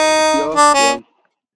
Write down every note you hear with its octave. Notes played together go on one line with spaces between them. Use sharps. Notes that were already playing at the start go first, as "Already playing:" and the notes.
Already playing: D#4
D4
C#4